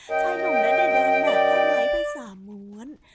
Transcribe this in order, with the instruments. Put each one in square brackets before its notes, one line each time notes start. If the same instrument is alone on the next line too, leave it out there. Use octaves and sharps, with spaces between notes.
[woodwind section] F#2 D#5 G5
[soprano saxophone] D5